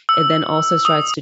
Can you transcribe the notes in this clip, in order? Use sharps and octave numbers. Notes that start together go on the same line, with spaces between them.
E6
D#6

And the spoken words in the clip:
it then also starts to